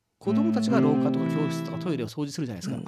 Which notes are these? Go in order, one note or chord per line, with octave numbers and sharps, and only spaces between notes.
A2 A3
C3 C4
E3 E4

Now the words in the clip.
子供たちが廊下とか教室とかトイレを掃除するじゃないですか、うん。